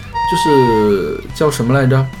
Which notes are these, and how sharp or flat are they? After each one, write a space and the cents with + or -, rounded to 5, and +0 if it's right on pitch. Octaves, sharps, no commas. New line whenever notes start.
A#5 +5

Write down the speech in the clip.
就是叫什么来着，